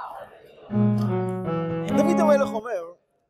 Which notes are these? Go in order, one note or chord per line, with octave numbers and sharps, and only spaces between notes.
A#2 G#3
F#3
E3 E4
G#3 C#4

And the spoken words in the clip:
דוד המלך אומר,